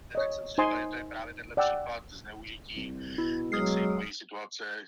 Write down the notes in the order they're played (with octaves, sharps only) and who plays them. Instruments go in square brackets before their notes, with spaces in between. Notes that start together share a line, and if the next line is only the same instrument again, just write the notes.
[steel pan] C#5 D#5
D#4 C5 G#5 C6 D#6
D5 F#5 G5 E6
[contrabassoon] C2
[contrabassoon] B2 [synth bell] E4
[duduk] F#3 [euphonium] G#3 [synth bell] D#6 F6 C7